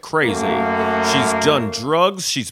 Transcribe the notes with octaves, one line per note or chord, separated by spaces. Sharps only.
F#2 A3 A#3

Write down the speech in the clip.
crazy. She's done drugs, she's